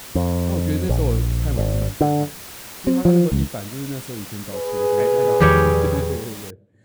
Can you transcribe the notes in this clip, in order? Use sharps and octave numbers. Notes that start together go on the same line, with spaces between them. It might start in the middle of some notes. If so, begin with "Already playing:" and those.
F2
A#1
G#1
D3
C4
F3
C#2
G#4 B4
E2 D#3 F3 G3 G4 C#5